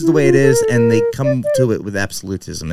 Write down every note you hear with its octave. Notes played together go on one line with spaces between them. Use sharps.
E4
G4
F4
A4
A#4
A4
A#4
D5
D5
C5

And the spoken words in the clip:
is the way it is, and they come to it with absolutism.